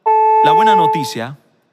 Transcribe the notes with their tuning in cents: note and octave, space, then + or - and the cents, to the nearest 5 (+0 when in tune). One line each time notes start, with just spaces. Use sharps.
A4 -15